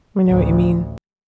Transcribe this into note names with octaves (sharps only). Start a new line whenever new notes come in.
A1 D2